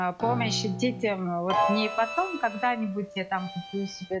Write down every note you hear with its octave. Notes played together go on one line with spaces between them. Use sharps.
B1
B4 D5 E5 F#5 G#5 C6 E6
G5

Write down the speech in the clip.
помощь детям. Вот не потом, когда-нибудь я там куплю себе